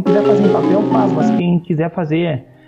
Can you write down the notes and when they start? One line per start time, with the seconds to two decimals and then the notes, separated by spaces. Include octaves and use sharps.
0.05 C#4 G#4
0.20 C3 G#4
0.34 F#3
0.44 G#4 A4
0.62 C#4 D#4
0.77 C3
0.91 F#3 C4
1.06 G#4
1.19 A3 C#4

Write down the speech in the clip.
quiser fazer em papel faz, mas quem quiser fazer